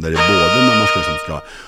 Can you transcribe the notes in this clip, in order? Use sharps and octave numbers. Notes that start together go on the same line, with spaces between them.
A#4 D#5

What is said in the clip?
Där det är både när man ska, liksom, ska